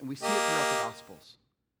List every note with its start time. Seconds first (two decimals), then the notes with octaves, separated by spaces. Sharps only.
0.23 A#3 G4 D#5